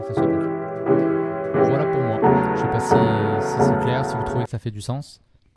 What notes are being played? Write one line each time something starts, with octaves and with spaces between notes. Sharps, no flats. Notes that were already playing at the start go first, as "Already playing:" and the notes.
Already playing: C#4 E4 G4
E3 G#3 C#4 E4 G4
E3 G#3 C#4 E4 G4
E3 G#3 C#4 E4 G4
E2 C#3 F#3 A3
E2 C#3 F#3 A3
E2 C#3 F#3 A3
C#3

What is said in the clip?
que ça soit concret. Voilà pour moi. Je sais pas si, si c'est clair, si vous trouvez que ça fait du sens.